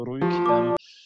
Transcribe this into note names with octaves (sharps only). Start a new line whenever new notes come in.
F3 G4
D5 A5 D6